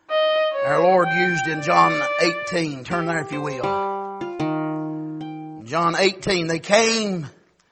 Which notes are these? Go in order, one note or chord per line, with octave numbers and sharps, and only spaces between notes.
D#5
C#5
G5
D5
G4
C5
G3
F4
D#3
G5